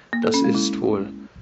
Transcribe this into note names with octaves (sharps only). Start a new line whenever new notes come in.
A#3
A4
C#4
G#3
E4